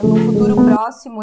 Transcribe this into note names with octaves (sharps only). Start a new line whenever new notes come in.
C#3 F3 A3
G#3
B3